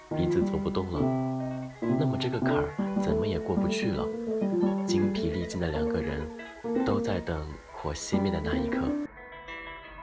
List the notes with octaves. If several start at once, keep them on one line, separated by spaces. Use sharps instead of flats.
D#3
F3
G3
D3
C3
A#2
C3
C3
D3
G3
G3
A3
G3
A3
G3
A3
A#3
A3
G3
F3
G3
F3
G3
A3
A#3
A#3
C4
A#3
G3
A3
C4
A#3
C4
D4